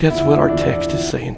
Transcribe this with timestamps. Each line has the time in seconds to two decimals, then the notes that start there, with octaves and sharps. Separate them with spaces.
0.10 E2 D3 F3 E4
0.49 E2 D3 F3 D4
0.90 D3 F3